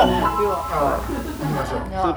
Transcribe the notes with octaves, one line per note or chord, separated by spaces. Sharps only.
B2 F#3 A5 F#7
G#5 B5 C6 E6